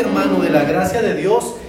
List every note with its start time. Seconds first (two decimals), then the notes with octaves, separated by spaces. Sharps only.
0.05 G#3 C#4
0.15 D4
0.22 C#4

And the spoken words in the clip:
hermano, de la gracia de Dios.